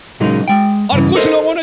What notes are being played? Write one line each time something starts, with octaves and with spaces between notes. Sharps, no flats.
A#2 C#3 F#3 G#3 A#3 D#4
G#3 G5
G2 C#3 E3
A4 A#4 C5 D#5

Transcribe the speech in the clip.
और कुछ लोगों ने